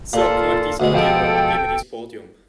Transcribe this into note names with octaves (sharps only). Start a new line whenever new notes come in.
A#2 F4 A4
D2 B2 G#3
B2 F3 G#3 A4 G5